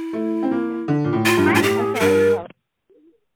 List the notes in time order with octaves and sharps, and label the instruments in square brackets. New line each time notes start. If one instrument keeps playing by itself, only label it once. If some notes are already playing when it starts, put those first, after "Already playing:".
Already playing: [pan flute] E4
[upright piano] A3
C4
A#3
D3
A#2
A2
[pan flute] F4
[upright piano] G2
A2
[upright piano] G2 [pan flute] F4
[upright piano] A2 [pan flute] G4
[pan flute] A4
[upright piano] G2 [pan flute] A#4